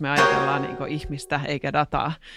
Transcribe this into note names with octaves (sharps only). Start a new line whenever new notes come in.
F#4 G4 A#4 C5 C#5 D#5